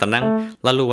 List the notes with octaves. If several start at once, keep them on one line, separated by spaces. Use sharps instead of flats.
A3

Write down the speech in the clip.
tenang, lalu